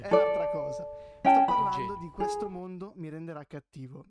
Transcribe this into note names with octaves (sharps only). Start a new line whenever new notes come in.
A4 D5
C#4 G5 A5
B5
G#4